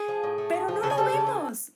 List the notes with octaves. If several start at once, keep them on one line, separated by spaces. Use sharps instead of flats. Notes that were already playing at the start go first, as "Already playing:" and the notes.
Already playing: G#4
F3
A2
A3
A2
F3
C#3 A4
G#4
G3 A4
C#3
E3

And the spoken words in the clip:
Pero no lo vemos.